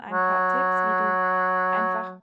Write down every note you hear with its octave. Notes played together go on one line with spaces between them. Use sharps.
F#3